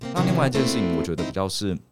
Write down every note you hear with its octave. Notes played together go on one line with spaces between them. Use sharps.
C3 A#3 C4
A2 C3 D#3 E3 C#4 F#4
A3 A#3 C4 D4 E4 F#4
C4 D#4 E4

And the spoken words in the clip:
那另外一件事情，我觉得比较是。